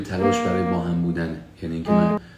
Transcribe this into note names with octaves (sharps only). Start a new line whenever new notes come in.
A#3
G#3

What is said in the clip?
تلاش برای با هم بودنه. یعنی اینکه من